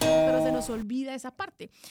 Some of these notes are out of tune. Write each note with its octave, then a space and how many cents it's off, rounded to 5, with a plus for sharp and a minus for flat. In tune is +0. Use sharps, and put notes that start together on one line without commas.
D#3 +30 A#5 +0